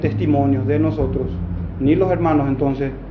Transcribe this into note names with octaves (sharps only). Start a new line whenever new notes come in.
G#2 A3 C4 D4
E1 A1 F2
A2 D#3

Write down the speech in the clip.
testimonio de nosotros, ni los hermanos entonces,